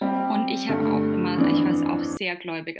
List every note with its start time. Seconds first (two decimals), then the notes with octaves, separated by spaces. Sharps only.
0.01 G3 C4 G4
0.69 G2 D3 A3
1.37 F2 E3 B3 D4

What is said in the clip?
Und ich habe auch immer, ich war auch sehr gläubig.